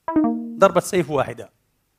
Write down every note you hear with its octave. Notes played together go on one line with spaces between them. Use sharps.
E4
D#4
A#3